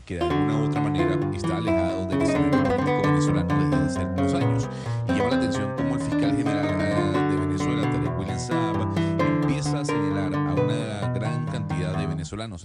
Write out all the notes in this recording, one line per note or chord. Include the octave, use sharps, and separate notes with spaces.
F4
D3 F#4
D2
D3
E3 F4
G2
E3
F#2 E4
F#2
C#3
E4
D#4
D3 D4
C4
G2
C4
B3
D3 C4
B3
D3
F2
D3
F#2 C4
F#2
C#3
A#2 B3
C2
A#2
E2 C4
B3
E2 C4
C3
D#2 C#4
D#2
D4
C#3
D3 D#4
D#4
F#2
D#4
D3
F4
D3 F#4
F#2
D3
B2
E2
B2
E3
G2
E3
D3 C5
D2
D3
D3 A#4
G2
D3
B2 B4
C2
B2
D#3
G2
D#3
E2